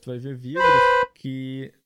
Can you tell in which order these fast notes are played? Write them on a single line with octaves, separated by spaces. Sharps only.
C5 B5 B4